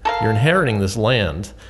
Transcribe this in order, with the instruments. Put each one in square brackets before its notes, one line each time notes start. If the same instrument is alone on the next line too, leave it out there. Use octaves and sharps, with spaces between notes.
[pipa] A4 A#4 F5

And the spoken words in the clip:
you're inheriting this land,